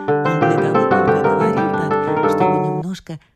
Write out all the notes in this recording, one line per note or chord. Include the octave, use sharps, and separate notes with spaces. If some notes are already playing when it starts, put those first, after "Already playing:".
Already playing: G3 D4
D3
C4 C5
A#2 G4
G3 G4
C4 A4
G2 F#4
D3 G4
G2 A#4
A3 A4
G3 G4
D4
D4 A4
D#3
A#4
G2 A4
F#3